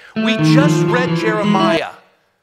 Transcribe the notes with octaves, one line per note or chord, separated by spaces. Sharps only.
A3
D#3
F3
F3
E3
G#3
E4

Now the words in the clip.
We just read Jeremiah.